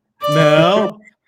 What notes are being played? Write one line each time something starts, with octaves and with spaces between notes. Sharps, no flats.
D5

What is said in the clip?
Não.